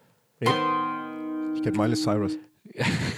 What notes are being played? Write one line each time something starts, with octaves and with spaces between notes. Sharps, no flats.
D#3 B3 C6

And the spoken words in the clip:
Wen? Ich kenne Miley Cyrus.